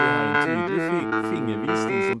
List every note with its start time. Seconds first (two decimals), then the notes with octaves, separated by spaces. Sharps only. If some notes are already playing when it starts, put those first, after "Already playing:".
Already playing: D3
0.34 D3
0.45 E3
0.56 F3
0.68 G3
0.78 E3
0.89 F3
1.01 A2
1.12 A2
1.23 A2
1.67 A2
1.89 G3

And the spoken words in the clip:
vi här en tydlig fingervisning som